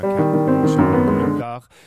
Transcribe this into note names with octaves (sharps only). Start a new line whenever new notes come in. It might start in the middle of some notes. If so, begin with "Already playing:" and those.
G3
D#3
D#3
C4
D#3
F#2
B3
G#3
D3